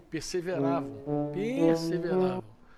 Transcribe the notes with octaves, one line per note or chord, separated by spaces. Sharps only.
C#3
D3
E3
F#3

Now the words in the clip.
Perseveravam perseveravam